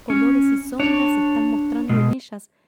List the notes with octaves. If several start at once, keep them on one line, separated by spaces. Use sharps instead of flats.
C#4
D4 C#5
B2 G#3